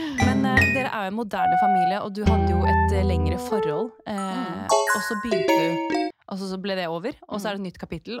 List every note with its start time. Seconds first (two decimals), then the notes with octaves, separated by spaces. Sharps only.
0.18 F#2 C3 G3 G#3 G5 B6
0.57 F#2 A#6 D#7
1.37 F#5
2.26 E2 G3 G5
2.64 A5
2.94 B3
3.50 A4
4.18 E6
4.69 G#4 C#5 E5 G#5 A5 C#6
4.87 C6 F#6 G#6 A#6
5.31 F#4 G4 E5
5.48 E4 C#5 D#5 A#5 C#7 F7
5.90 D#4 F#4 F5